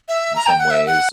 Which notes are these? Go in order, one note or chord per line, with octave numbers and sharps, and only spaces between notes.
E5
A#5
G5
F#5
E5
F#5